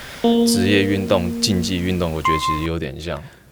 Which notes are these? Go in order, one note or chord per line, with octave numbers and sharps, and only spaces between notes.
A#3
C6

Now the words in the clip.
职业运动、竞技运动，我觉得其实有点像。